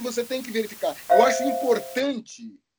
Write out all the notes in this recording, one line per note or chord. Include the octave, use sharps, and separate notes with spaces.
C5 E5 F5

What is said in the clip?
você tem que verificar. Eu acho importante